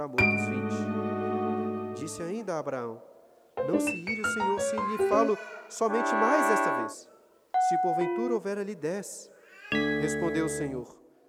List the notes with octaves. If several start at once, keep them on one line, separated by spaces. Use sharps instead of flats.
G#2 A3 D4 F#4 D#5 D7
C5
D4
E7
C#7
F6
A#5
C#5
C6
G4
C#4
D4 E4 G4 C#5
F#5
F4
D2 D4 A4 G#6 B6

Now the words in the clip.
amor dos vinte. Disse ainda a Abraão: Não se ire o Senhor se lhe falo somente mais esta vez. Se porventura houver ali dez. Respondeu o Senhor: